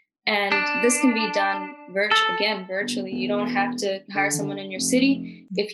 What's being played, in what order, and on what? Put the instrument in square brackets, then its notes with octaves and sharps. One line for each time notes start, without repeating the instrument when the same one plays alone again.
[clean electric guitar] D4
A4
[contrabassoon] G1
E1
D3
F1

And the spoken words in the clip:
And this can be done virt- again virtually. You don't have to hire mm-hmm. someone in your city. If